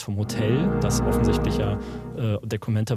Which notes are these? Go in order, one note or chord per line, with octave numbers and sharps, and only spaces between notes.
B1 B2 D#3 G#3 A#3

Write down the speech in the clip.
vom Hotel, das offensichtlich ja äh, Dokumente